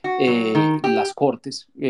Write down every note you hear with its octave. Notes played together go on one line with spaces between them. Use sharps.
F#4
F#3
D#3
G4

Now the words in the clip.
eh, las cortes,